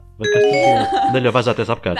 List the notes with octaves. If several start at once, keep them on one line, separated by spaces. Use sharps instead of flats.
G#4
D#5
F#5
C#5
G5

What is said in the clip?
vai kas tad bija? Neļauj vazāties apkārt.